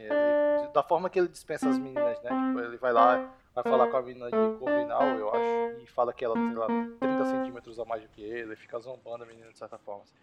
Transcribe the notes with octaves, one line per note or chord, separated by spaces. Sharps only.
D4
C4
D4
C4
C4
A#3
A3
D4
C4
A#3
A#3
A#3
C4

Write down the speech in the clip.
Ele, da forma que ele dispensa as meninas, né? Tipo, ele vai lá, vai falar com a menina de Corvinal, eu acho, e fala que ela, lá, tem 30 centímetros a mais do que ele, fica zombando a menina de certa forma, assim,